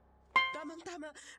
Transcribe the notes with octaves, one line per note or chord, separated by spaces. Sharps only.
C6